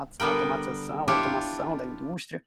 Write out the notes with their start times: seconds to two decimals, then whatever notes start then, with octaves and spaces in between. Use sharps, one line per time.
0.20 D3 G3 B3 A#4 G5
1.08 D4 E4 F4 G4 C#5